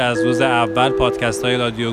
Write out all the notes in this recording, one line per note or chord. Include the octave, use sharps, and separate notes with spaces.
E4 B4 G#6
G4